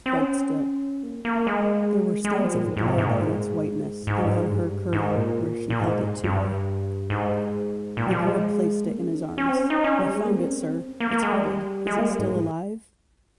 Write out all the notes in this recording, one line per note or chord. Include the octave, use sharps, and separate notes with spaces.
C4
C#4
A#3
A#3
G#3
G#3
G3
F3
A#2
G#2
G#2
A#2
C3
G#2
A#2
G#2
G#2
G2
G#2
G2
G#2
A#2
A#2
G#2
G2
G#2
A#2
G3
F3
G#3
A#3
C#4
D#4
C#4
C4
C#4
D#4
C#4
G3
G#3
A#3
C4
C#4
C4
A#3
A#3
G#3
G3
G#3
A#3
G3
G#2